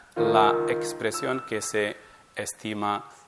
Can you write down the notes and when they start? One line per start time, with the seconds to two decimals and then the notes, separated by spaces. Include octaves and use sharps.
0.16 C#2 D#3 F4
1.14 E6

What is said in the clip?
la expresión que se estima